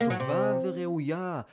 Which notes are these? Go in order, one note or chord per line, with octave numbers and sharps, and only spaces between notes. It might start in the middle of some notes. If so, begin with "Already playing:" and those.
A#3
F#3
C3